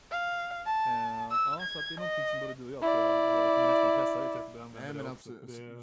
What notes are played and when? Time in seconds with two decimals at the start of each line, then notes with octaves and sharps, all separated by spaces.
0.11 F5
0.66 A5
1.31 E6
1.60 G#6
2.00 D#5
2.82 E4 D5